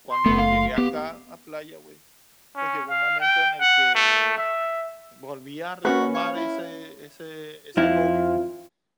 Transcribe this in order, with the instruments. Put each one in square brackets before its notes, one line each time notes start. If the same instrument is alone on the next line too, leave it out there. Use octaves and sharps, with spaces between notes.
[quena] C6
[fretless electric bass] F#1 A3 [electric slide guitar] B3
[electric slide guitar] F5
[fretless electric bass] B3 [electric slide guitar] G4
[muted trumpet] C#4
F5
G5
F#5
A3
E5
[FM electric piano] A#3 C#6 [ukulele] C#4 D4 B4 [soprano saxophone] F#4
[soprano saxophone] C#5 [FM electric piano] F5
[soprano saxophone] E4
[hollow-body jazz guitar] F2 F3 E4 [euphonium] F4